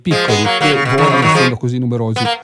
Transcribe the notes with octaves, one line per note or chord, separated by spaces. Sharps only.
F3 G#3
G#3 B3
F#3 A#3
F#3 A#3
C#3
B2
B2 D#3
F#3
C#3 F3
D#3 F#3
F3 G#3
B3
A#3